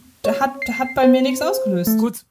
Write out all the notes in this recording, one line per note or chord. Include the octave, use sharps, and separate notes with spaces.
C#5
C7
C5
A3